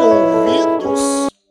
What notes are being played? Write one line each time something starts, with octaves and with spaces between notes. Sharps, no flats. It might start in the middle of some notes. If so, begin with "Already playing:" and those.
Already playing: E4 B4 C#5 D#5 E5
C#5
B4
A4
G#4 B4
C#4 G#4 B4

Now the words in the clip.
ouvidos,